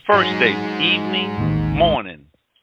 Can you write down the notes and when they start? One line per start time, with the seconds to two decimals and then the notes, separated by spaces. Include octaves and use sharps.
0.13 G#2 F#3 G#3
1.38 A1 D#2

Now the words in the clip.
first day, the evening, morning.